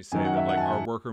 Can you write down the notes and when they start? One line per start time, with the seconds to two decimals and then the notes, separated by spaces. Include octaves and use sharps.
0.12 F#2 D#3 F#3 G#5
0.25 F#5
0.37 E5
0.49 F#5
0.57 A5
0.61 G#5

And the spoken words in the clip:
to say that like our worker